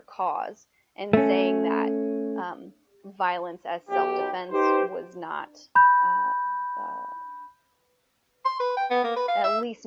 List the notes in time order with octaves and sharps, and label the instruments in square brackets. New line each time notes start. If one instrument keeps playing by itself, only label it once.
[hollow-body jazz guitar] A3 C#4
[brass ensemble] B1 G4
D#4 G4 B4 C5
[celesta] B5 G6
[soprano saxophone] C6
B4
G5
B3
A#3
B4
F5
E5